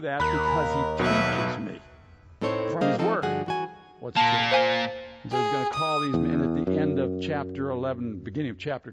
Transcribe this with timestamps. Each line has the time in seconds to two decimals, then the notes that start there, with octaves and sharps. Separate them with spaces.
0.20 D#2 A#4 B5 F#6
0.99 B1 B2 B4 E5
2.41 A2 C4 D#4 A4 C5 C#5
2.81 G3 A#3 G#4 C5 D#5 F5
2.99 F3 C4 D#4 A4
3.22 G2 D3 F3 F#4 G#4 F#5
3.46 E3 F#4 G#5
4.16 A#2 A#3 A5
4.51 C5 F5 G#5
5.32 G#4
5.75 D#6
6.14 E2
6.67 F#2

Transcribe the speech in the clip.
that because He teaches me from His Word what's true. And so he's going to call these men at the end of chapter 11, beginning of chapter